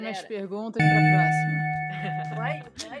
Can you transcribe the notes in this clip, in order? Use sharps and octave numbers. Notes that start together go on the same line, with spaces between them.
D#3 F#5 A6 C#7